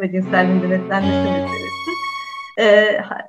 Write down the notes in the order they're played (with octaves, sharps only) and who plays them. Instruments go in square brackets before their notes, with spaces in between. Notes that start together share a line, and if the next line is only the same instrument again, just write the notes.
[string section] C3 F#3 A3
F#2 C#4
C#6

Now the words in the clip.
ve cinselliğin denetlenmesi meselesi. E,